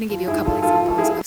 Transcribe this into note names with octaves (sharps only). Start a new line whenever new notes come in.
F3
G#2 E4 G#4
G#2 F4 A4
F3 F4 A4
F3
A4
E4 G#4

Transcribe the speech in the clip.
to give you a couple examples of